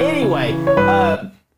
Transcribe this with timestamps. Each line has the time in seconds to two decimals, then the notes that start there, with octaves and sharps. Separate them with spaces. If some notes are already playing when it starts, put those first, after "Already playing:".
Already playing: E3 C#5
0.22 C#3
0.50 E3
0.67 C#5
0.77 G2 B4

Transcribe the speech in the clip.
Anyway, uh,